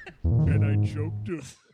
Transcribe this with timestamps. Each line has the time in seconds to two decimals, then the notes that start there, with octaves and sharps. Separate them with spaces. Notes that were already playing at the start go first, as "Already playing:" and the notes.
0.24 E2
0.31 A#2
0.39 D#3
0.46 F2
0.53 G#2